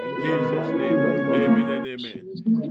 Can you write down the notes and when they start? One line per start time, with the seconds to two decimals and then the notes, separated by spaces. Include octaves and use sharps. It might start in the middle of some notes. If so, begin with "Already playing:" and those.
Already playing: B4
0.16 D#3 G#3 B3
0.68 F3 A#3 C#4 C#5
1.22 F3 A#3 C#4